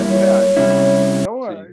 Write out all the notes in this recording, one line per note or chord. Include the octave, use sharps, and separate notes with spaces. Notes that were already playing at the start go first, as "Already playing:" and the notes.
Already playing: G3 A#3 E4
C#5
C3 G3 C#4 E4